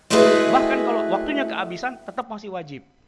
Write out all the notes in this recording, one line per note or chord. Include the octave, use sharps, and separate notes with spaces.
G#3 A3 E4 F#4 G#4 B4